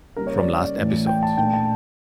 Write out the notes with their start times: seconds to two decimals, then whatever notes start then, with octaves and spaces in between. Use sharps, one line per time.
0.16 C#3 G3 A#3 A#4
0.27 C#5
0.37 D5
0.77 A2 E3 A3
1.07 G5
1.23 A5
1.38 A#2 A3 D4 G5
1.54 A5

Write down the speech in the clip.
from last episode.